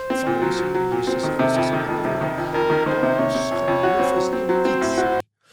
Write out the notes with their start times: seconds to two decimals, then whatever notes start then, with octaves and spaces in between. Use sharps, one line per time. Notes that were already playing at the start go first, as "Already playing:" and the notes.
Already playing: C5
0.10 C4
0.26 A#2
0.42 F#3
0.59 F#3
0.75 F#3
0.92 A#2
1.07 C4
1.23 D#3 A4
1.39 C3
1.56 F2
1.73 D#3
1.89 F2
2.05 C3
2.21 D#3
2.38 F2
2.53 F2 A#4
2.70 D#3
2.86 D#3 C5
3.03 C3
3.19 C3 C#5
3.35 C3
3.51 F2
3.68 F2
3.83 F#4
3.99 C4
4.16 F#3
4.33 C4
4.49 F#3 C5
4.65 C4
4.81 A2
4.97 F#4